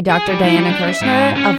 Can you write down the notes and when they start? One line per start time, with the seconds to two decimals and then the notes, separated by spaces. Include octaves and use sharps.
0.10 G#4
0.28 G3
0.44 E4
0.56 G3
0.70 D4
0.88 E5
1.02 G#2
1.37 C#4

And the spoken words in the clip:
Dr. Diana Kirschner of